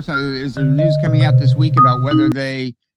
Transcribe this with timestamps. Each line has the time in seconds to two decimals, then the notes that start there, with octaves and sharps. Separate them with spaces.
0.13 F6
0.57 D3
0.79 D#5
1.07 B2
1.21 C3
1.77 D#6
2.11 D#4